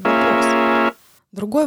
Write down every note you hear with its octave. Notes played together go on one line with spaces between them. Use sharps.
A#3 C#4 F4 G#4 E5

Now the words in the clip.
вопрос. Другой